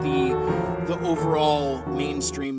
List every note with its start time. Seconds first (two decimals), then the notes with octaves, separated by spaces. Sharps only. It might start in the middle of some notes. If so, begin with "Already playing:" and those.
Already playing: F1 D#2 D#3 F#4
0.12 F#4
0.29 A4
0.47 A1 A2 F3 A#4
1.16 D#2 D#3 A4
1.86 D#2 C#3 F3 F#4